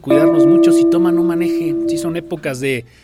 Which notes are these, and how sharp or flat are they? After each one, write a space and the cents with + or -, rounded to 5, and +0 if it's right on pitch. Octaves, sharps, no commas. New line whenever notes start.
E4 +25 D5 +30